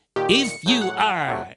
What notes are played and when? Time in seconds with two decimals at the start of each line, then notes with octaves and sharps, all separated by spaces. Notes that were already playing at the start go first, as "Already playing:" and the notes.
0.16 A#2 D#3 G4
0.43 C#7
0.66 A2 F#3 G#4 G6
0.81 F#5
1.28 C3 F#3 A3